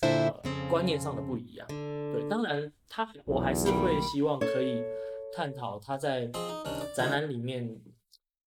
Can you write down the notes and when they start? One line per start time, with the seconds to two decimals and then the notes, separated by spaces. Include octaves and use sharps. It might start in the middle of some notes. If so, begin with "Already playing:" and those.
0.03 A#2 D3 D4 E4 C5 E5
0.44 F2 C#3 C4
1.69 D3
3.28 B1 E2
3.66 D#3 G3 A#3 B5
4.41 A4 C#5
6.34 F3 C4 G#4 D#5 C6
6.49 D#4
6.65 C2 D#3 C#4 D4
6.81 D5
6.99 D3 D#3 G#3 F4 F#4